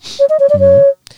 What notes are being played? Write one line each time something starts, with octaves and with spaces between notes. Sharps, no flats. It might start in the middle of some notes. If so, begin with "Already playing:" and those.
C#5
D#5
C#5
D5
C#5